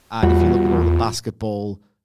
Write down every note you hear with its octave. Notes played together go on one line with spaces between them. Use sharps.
E2 G3 F4 F#4